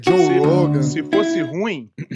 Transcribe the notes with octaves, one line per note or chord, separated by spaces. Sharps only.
F#4
D2
E4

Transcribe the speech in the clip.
Joe se- Rogan. Se fosse ruim,